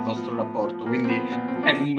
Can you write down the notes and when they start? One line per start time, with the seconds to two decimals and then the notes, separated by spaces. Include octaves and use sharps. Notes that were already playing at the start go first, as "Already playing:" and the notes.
Already playing: A2 B3
0.16 F3
0.40 A2
0.63 F3
0.85 A#2 A#3
1.05 C4
1.09 F3 B3
1.32 A#2 B3
1.48 C4
1.55 F3
1.63 D4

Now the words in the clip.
vostro rapporto, quindi è un